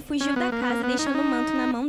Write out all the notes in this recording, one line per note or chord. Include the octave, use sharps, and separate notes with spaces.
C#4
B3
A#3
B3
A#3
B3
D#4
C#4
D#4